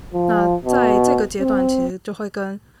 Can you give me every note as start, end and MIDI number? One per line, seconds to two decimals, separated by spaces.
0.14 0.55 53
0.65 1.23 47
1.41 1.88 60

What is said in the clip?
那在这个阶段，其实就会跟